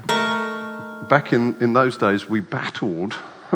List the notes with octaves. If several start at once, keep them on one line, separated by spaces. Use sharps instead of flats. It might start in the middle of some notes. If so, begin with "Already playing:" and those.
A3 A#4 D#5 C#6 F6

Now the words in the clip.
back in, in those days, we battled